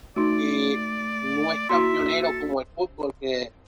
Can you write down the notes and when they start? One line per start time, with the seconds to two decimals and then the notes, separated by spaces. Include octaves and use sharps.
0.16 A3 D#4 F#4 D5
1.69 A#3 E4 F#4 E5 C6
2.23 A4